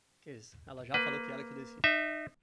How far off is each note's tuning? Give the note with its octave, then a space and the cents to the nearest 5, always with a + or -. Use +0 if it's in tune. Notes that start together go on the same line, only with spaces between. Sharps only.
A#3 +0 B4 +20
D#4 -30 E5 +0